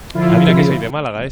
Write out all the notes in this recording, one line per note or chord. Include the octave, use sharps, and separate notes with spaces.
D3 F3 E4 F4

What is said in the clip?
Mira que soy de Málaga, ¿eh?